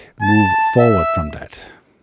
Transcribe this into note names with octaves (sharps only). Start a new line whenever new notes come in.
A5
E5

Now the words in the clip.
move forward from that?